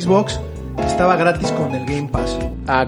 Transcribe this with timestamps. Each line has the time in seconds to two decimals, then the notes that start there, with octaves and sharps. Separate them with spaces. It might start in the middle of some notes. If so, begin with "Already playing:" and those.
0.06 C3 A4
0.43 C#5
0.77 A3 C4 D#4 F4 G#4
1.43 D#2 G3 B3 C4 A4 E5
1.70 G#5
2.16 B3 C#4 E4 F#4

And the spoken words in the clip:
Xbox estaba gratis con el Game Pass. Ah,